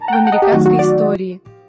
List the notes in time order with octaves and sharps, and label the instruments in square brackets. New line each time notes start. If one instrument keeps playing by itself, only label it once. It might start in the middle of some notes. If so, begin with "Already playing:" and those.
Already playing: [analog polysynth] A5 A#5
F#5
G5
F#5
D#5
G4
[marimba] D#3 F#3 A3 D#4 [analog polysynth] F#4
[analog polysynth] F#4
D5